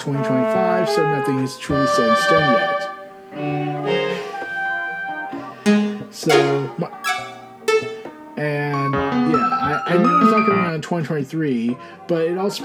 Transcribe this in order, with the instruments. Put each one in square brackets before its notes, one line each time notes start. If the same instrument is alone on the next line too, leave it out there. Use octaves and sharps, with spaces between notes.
[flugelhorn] A3
G#4
[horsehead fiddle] D5 G5
[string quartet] D3 F#4
F#3 G#4 A#4 C5
[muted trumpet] G5
[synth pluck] G#3
F4 G#4 A#4 C#5 F5 F#5
F#5 D6 E6 G#6
A4
[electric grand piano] C#6
C#3
B3
E6
G5
F6
F3
D#6
A3
D7
A#1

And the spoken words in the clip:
2025, so nothing is truly set in stone yet. So, and yeah, I, I knew it was not coming out in 2023, but it also